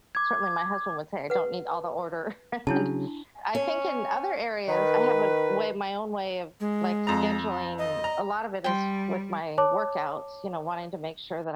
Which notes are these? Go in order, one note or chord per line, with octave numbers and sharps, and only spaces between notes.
D6 G#6
B4 F#5
C#3 F#3 D4 E4 A5
C#4
D#3 B4
G#3
F2 A#5
D#5
A#5
G3 G5 C6
C#5 A5 D6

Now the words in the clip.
Certainly, my husband would say I don't need all the order, and I think in other areas I have a way, my own way of like scheduling. A lot of it is with my workouts you know wanting to make sure that